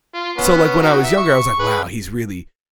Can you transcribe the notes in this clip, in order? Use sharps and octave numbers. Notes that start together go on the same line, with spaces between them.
F4
B3 C#4
D#4 F#4
E5
C#6
G#4 B4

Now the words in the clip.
so like when I was younger, I was like, wow, he's really